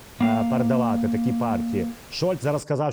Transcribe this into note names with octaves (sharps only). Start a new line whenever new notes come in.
A#3 F5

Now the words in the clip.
Е, передавати такі партії Шольц зараз сказав,